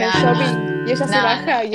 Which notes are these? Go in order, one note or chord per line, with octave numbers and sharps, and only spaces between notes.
D3 E3 F#4 G6